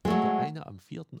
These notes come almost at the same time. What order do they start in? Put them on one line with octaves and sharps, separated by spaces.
G#3 A3 F#3